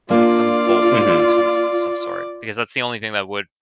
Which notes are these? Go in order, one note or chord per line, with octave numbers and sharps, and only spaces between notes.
A#3 D4 F4 D5